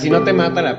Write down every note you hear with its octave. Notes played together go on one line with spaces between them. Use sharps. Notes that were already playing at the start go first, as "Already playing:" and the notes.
Already playing: C3
G3 A4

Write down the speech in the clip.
si no te mata la